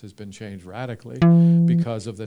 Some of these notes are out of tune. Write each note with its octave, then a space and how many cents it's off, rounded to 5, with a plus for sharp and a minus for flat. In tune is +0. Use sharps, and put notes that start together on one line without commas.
E3 +45